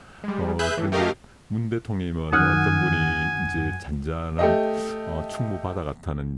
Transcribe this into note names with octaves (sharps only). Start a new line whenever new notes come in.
G3 G#3
G#4 B4 E5 F#6 G6
A2 E3
A3 G4 A#4 D#5 F5
F#2 D#3 F#5 G#5 D#6 F6 F#6
A3 G4 D#5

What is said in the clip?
어, 그런데 문 대통령님은 어떤 분이 이제 잔잔한 어, 충무 바다 같다는